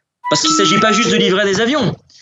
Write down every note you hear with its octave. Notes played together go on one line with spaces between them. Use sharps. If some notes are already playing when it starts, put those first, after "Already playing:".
B5
D#4 E6
F5
A#4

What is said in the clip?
Parce qu'il ne s'agit pas juste de livrer des avions.